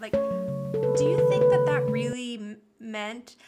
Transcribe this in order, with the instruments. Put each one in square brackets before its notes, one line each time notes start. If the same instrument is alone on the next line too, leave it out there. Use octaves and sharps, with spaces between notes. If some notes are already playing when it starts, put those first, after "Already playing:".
[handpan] A3 C#5
F#3
C#3
F#3
A4
C#3 B4
B4
C#3
A4
D#3 B4
C#5
A3
B4
C#3
C#3
A3